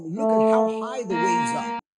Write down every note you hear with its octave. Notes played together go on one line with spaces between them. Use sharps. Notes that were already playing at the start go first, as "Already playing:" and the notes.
A3
A#3